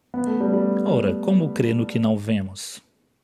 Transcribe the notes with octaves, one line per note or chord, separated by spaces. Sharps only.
B3
A3
G3
G3